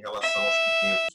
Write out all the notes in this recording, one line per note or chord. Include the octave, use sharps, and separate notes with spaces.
E5